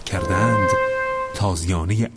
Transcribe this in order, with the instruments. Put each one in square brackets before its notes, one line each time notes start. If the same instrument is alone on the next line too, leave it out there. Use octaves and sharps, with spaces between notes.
[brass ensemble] A1 G2 F3 C5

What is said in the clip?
کردند تازیانه